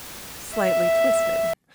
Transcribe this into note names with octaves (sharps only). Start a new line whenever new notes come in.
E5